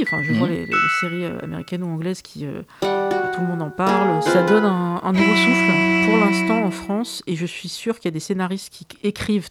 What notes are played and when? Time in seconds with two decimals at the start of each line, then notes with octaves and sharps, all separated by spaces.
0.07 B6
0.72 E6 F#6 C#7 E7
2.82 G3 F#5
3.11 F#4
3.87 A#3 G#4
4.26 C4 F4 B4 C5
4.47 B4
5.16 F#3 E4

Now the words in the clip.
Enfin, je Mm. vois les, les- les séries euh, américaines ou anglaises qui, euh, bah, tout le monde en parle. Ça donne un, un nouveau souffle pour l'instant en France et je suis sûre qu'il y a des scénaristes qui écrivent